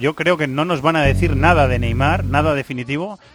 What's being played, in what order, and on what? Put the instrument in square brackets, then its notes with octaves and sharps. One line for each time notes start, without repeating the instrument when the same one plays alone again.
[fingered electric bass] F#1 F#2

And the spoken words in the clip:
yo creo que no nos van a decir nada de Neymar, nada definitivo,